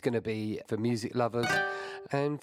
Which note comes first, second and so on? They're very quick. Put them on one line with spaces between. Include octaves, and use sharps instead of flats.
F#5 D#5 G4 D5 G5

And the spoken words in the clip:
going to be for music lovers and